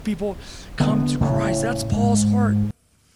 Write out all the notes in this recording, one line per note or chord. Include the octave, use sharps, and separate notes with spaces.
D3 B3
A2 C#3
G#2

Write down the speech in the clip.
people come to Christ. That's Paul's heart.